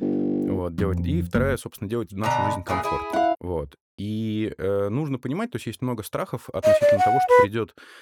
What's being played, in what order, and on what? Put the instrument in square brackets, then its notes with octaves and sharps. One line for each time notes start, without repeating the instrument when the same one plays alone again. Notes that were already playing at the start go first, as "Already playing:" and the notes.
[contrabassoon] G1
[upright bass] F2
F#1
[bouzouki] B2 D3 A#5
A#2 E3 G#4
E4 G#4
[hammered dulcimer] E4 F5 [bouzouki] F#5
[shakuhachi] D#5
D5
F#5
B4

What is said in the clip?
вот, делать. И вторая, собственно, делать нашу жизнь комфортнее. Вот. И э, нужно понимать, то есть есть много страхов относительно того, что придет